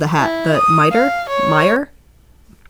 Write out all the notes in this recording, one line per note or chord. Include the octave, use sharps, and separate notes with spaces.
E4
D#6
F5
C#5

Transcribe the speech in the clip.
The hat, the mitre, mire.